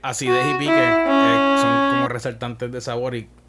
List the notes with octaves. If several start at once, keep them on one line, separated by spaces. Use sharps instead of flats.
F#4
E4
C#4